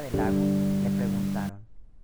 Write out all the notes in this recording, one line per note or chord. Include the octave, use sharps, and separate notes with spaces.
G2 D3 G3